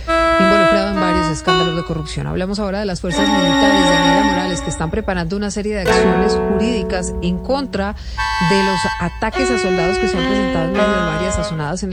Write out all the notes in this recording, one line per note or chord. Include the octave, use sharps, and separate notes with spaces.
E4
D#4
F#4
C#4 D4 A#6
F#3 A3 B3
A5 B5 C#6 G6
F#4
C4
G#3